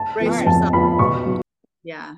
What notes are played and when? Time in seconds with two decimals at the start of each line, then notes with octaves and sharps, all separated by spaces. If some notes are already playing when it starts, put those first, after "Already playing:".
Already playing: A5
0.20 F3 B3 F4
0.46 F2 A5
0.73 F3 B3 F4 B5
0.99 B2 C#6
1.26 F#3